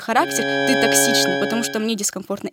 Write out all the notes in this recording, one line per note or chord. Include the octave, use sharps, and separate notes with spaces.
C#3 G5 G#6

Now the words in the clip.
характер, ты токсичный, потому что мне дискомфортно.